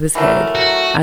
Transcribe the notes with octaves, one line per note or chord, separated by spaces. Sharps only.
E3 F#3 A3 A#4
F#4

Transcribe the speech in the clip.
his head. I